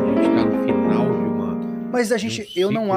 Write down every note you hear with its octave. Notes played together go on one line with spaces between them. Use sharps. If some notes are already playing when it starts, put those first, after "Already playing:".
Already playing: G3 G#3 A#3 C4
C#4
E4
A#3 C#4
G#3 C4
G#3 C4
G3 A#3
F3 G#3
F3 G#3
G3 A#3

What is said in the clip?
A gente tá no final de uma... Mas a gente, um eu não ciclo.